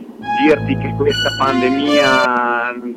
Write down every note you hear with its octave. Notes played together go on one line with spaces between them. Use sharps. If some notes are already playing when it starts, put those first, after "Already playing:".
G#5
A1
F#6
F4
D5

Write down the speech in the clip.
dirti che questa pandemia